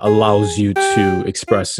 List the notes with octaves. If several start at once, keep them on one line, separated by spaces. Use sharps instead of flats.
G#4
G4
F4